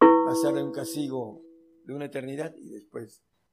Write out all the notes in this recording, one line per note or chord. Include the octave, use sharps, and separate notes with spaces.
E4 B4 C#6